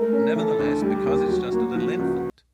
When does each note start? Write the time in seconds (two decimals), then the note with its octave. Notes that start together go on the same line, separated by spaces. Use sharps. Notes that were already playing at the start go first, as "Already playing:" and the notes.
Already playing: G#3 A3 A#4
0.12 C#4
0.36 E3 A4
0.59 D2
0.82 G3 G4
1.06 D#2
1.28 F#3 F#4
1.52 A#3
1.75 F3
1.99 C#2